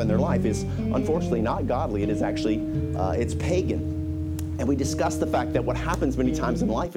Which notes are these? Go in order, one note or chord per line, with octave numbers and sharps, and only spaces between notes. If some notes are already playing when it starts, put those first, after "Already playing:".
Already playing: G1 F#2 C#3
F#3
F#3
G3
A3
G#3
F3
D#3
F1 D#2 D3
D#3
D#3
B1 B2
D#3
E3
G3